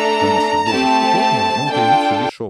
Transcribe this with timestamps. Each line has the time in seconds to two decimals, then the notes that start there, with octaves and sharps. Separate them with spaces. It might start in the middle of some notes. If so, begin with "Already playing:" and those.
Already playing: A3 D4 A4 A#5
0.69 A3 C4 G4 A5
1.70 D4 F4 A4 G5